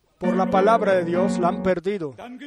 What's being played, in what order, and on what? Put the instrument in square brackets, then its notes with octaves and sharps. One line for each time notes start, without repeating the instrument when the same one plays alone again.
[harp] F#3 A#3 D5
D4 A4 B4 C5
B2
E2 F#3 A#3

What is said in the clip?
por la palabra de Dios la han perdido.